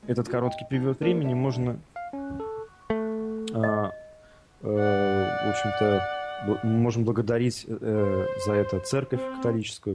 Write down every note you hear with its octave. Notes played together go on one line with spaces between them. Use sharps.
G#3
D2 F4 F#4
D#5 G5
F3 G3 D#4 E4
A3 A#3 C4 D4 G4 A#4
G#2 D3 G3 C#5 E5
F5
C#4
A4
A3
D#5
D5 F#5
C5
C4